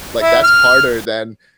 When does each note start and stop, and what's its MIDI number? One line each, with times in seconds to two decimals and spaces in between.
0.21 0.38 64
0.43 0.83 89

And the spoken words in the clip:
Like that's harder than